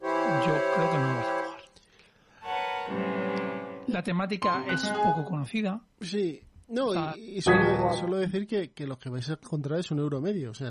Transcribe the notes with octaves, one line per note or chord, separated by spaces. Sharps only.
E3 E4 G4 C5 C#5
A#4 B4 C#5 F#5 A5
A2 C3 E3 F#3 G3 C#4
C6
C3
F#6
G#3
G#4
D#1 F3 F#4 D#6 G#6 B6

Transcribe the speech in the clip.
yo creo que no lo vas a coger. La temática es poco conocida. Sí, no, O sea, y, y solo, solo decir que, que lo que vais a encontrar es un euro medio, o sea,